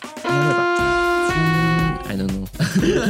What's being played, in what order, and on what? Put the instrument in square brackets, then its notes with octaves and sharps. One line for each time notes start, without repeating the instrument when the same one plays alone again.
[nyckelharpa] F4
F#4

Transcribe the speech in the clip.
应该会吧？嗯，I don't know。